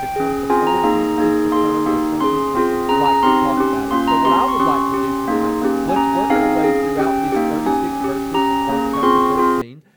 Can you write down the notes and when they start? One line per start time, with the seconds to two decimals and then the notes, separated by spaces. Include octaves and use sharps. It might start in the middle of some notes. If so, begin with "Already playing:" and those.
Already playing: G5
0.16 C#4 G#4
0.50 C4 F4 G#4 G#5
0.67 A#5
0.84 A#3 D#4 G#4
1.18 A#3 D#4 G#4
1.52 A#3 D#4 G#4 C6
1.86 A#3 D#4 G4
2.21 C#4 G#4 C6
2.55 C4 F4 G#4
2.89 C#4 G#4 A#5
3.06 A#5
3.23 C4 D#4 G4 C6
3.57 C#4 G4
3.91 A#3 C#4 F4 C6
4.08 A#5
4.25 C4 G4 C6
4.48 C#6
4.60 C#4 G4 C6
4.94 C#4 G4
5.28 A#3 D#4 G#4
5.61 A#3 C#4 G4
5.89 G#5
5.96 C#4 G4 A#5
6.13 G#5
6.30 C4 D#4 G#4 F5
6.64 C#4 G#4
6.98 C#4 G4 G5
7.32 A#3 D#4 G4
7.66 C#4 G4 G#5
8.01 C#4 G4
8.34 C#4 G4 A#5
8.69 A#3 C#4 G#4
8.93 C#6
9.03 C4 F4 G#4 C6
9.37 C4 F4 G#4